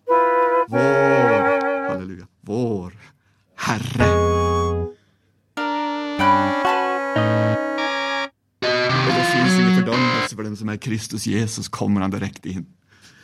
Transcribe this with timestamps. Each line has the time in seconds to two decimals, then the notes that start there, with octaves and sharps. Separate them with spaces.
0.08 E4 F4 B4
0.71 C#4 A#4 G5
4.00 F2 G#3 B3 G#4 C#6
5.57 D4 A#4
6.19 G2 C#4 G5 B5 F#6
6.65 F#4 B4 A5 C6
7.16 A2 D#4 D#5
7.78 G#5 A#5 D6
8.63 F#4 D#5
8.89 C3 D#3
9.10 E3 F4
9.45 F#3
9.93 D4 C5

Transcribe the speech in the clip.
Vår, halleluja, vår Herre. Och då finns ingen fördömelse för den som är Kristus Jesus, kommer han direkt in.